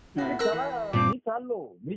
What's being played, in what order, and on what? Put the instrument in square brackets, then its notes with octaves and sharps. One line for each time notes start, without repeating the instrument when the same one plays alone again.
[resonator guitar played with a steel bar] A2 B3 F#4
[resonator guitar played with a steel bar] C4 A#4 [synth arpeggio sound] E6 F#6 A#6
[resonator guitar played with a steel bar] E3
[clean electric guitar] G2 C4 [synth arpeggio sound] A#2 [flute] D6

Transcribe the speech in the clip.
चला मी चाललो मी.